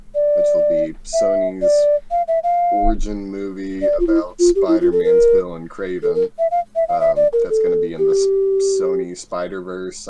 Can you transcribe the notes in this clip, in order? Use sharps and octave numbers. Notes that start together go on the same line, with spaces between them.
D5
E5
D5
F5
E5
F5
D5
F4
E4
F4
G4
E4
F4
A4
A#4
A4
A#4
E5
F5
E5
F5
E5
D5
A#4
A4
G4